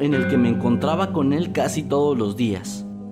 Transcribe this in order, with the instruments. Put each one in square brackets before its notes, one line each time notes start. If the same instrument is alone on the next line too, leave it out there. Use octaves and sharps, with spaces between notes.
[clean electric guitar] G2 F#3 C4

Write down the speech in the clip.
en el que me encontraba con él casi todos los días.